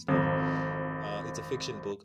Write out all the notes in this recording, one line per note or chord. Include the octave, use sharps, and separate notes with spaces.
G#1 F2